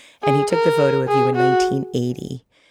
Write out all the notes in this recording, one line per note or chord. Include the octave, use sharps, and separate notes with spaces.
G#4
A#4
G#4
F#4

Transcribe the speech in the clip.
And he took the photo of you in 1980.